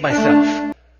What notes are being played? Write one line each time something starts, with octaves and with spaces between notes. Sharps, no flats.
D4
A3
D4